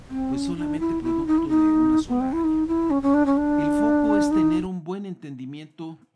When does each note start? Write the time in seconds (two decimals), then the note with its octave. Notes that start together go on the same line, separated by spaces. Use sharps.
0.09 C4
0.33 C#4
0.56 D4
0.79 E4
1.03 E4
1.27 D#4
1.38 E4
1.48 D#4
2.08 B3
2.20 C4
2.32 E4
2.44 D#4
2.67 E4
2.90 C#4
3.02 C#4
3.14 D4
3.26 C#4
3.37 D4
4.31 D#4